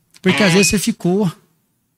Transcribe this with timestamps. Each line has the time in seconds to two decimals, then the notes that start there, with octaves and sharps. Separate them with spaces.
0.29 B2
0.33 C#3
0.44 E3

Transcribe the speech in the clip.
Porque às vezes você ficou.